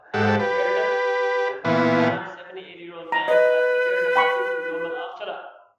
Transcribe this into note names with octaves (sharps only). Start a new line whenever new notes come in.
G#2 G4 A4 F#5
G4 B4
A#2 E3 B3
A#5
B4 D#5
G5 B5 C#6